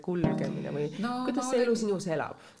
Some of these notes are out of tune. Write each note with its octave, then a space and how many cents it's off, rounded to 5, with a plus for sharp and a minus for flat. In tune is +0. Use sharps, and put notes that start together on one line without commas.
D#3 +0 F#3 +40 A3 +20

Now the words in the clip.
kulgemine või no, kuidas see olen- elu sinus elab?